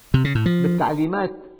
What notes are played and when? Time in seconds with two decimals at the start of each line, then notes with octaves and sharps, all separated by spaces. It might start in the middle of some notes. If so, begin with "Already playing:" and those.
0.14 C3
0.24 C#3
0.35 A2
0.46 F3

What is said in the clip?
بالتعليمات